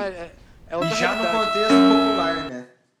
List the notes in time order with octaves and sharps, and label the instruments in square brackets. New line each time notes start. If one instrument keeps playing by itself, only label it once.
[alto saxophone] E5
[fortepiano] F#2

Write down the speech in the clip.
é, é, é outra E já realidade. no contexto popular, né?